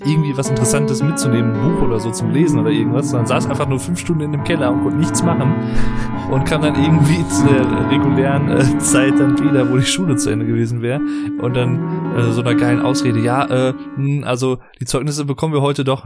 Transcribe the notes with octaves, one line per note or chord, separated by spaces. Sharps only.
G3
A3
G3
A3
C#4
C#4
A3
A3
G3
G3
F#3
F#3
E3
D3
D3
B2
C#3
G2
A2
B2
A2
E2
F#2
A2
G2
F#2
G2
A2
B2
A2
B2
A2
F#2
F#2
E2
G2
F#2
E2
F#2
F#2
G2
B2
A2
B2
A2
G2
E2
G2
G2
A2
G2
D3
C#4
D4
C#4
D4
C#4
D4
C#4
D4
D4
C#4
F#3
E3
F#3
F#3
F#3
G3
C#4
B3
C#4
D4
C#4